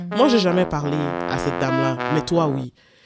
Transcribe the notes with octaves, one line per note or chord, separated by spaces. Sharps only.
G#3
E2
F2
E4
B2
C2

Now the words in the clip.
Moi, j'ai jamais parlé à cette dame-là, mais toi, oui.